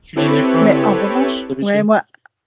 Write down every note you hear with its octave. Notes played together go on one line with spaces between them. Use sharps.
C4 E4 G4 A4 B4 C#5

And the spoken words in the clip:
tu lisais quoi, Mais en revanche, ouais, moi,